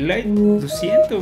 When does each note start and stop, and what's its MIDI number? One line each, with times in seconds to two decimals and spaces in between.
0.23 0.55 56
0.71 1.02 75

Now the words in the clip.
Light, lo siento,